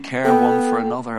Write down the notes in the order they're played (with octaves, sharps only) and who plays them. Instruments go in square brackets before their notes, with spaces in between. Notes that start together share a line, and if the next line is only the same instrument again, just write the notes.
[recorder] B3 [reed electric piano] A4 G5